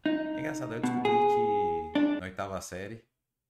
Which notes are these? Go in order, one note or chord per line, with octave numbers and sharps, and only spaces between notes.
D#4
B2
G#4
D4